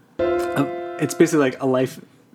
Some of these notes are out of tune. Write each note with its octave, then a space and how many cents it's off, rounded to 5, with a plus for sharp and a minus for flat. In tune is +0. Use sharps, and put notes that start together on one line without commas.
F4 +0 C5 -25 E5 +0